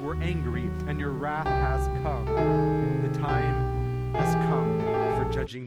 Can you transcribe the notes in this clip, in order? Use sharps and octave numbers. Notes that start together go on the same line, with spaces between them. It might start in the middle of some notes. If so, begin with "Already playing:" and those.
Already playing: F#4
D#2
F#3
D3
C2 G4
C2
A4
D#3 G#4
C3
B1 G4
B1
G#4
E3 G4
A4
A2
A4
G#4
G4
G#4
A#1 A4